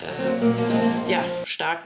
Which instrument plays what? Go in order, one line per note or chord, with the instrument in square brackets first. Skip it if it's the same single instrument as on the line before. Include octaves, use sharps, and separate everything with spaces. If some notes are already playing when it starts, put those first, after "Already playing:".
[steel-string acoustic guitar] F#3
C4
F#3 A#3
A#2 A#3
F3 A#3
F3 G#3 C4
A#3
G#2
F3
F3